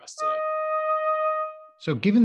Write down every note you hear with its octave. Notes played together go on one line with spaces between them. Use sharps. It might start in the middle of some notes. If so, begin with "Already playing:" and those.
D#5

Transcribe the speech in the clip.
US today. So, given